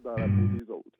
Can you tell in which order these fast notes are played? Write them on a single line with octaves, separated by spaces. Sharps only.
A#2 F#3 G2